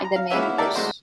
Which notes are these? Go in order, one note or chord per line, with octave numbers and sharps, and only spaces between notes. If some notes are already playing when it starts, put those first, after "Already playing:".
A#5
F5
G#3 A#3 B3 C#4 F#4 E5
E4
G4 A4 A#4 D5 E5 A5
G#3 A3 F#4 C5 D#5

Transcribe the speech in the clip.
edemeyebilir.